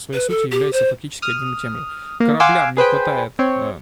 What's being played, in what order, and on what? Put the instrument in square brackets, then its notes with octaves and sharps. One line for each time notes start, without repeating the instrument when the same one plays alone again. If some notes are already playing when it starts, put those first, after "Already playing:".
[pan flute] B4
A4
G4
C5
[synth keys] D#6 F6
A#3
F5 F#5 G#5 C6 D6 E6
G#4 B4 C5 G5
C4 C#5